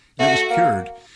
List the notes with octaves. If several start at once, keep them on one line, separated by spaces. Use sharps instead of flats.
A3 F#4
A#3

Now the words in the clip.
and it was cured.